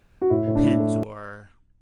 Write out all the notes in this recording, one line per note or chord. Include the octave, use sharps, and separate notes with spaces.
F#4
A2 E4
A2
D4
A3 E4
A3